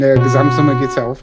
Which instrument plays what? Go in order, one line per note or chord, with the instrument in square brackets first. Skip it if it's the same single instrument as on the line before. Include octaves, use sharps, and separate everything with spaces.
[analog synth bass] B2 [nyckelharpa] F#4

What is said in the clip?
der Gesamtsumme geht es ja auch,